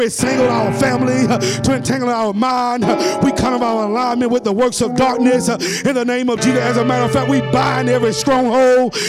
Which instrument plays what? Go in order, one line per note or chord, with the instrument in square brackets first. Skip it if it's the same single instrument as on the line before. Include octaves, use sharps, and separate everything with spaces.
[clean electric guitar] A#2 C#3 G3 E4
[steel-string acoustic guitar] G#3 C#4 D4 E4 F#4
[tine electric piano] B3
A#4
C4
F3
[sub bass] C3 [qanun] A3 G#4 D#5 [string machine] A4 [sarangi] D5